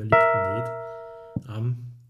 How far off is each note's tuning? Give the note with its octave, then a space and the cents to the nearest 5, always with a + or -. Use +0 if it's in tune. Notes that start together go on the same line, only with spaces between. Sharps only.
A#4 +0 E5 +0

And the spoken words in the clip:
er liegt nicht am